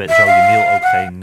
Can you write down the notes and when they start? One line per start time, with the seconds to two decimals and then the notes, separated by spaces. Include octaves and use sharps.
0.09 E5
0.27 F5
0.83 F#5